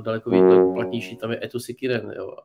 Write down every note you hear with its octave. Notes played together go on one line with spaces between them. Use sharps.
F#2